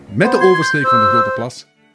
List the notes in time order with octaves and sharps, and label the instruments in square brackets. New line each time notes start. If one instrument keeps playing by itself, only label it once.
[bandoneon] B3 C5
[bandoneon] C6 [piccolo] G#6
[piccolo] G6
[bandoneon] C5 [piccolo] E6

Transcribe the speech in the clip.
met de oversteek van de Grote Plas